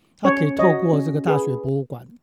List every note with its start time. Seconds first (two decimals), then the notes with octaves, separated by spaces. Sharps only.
0.25 C#4 C#5
0.59 F#4 C#5 D#5
0.93 C#4
1.27 G#4 B4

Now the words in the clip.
它可以透过这个大学博物馆，